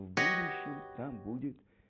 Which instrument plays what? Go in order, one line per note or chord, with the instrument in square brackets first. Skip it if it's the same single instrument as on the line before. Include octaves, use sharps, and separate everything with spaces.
[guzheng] F#4 G4 B4 C#5 D#5 F#5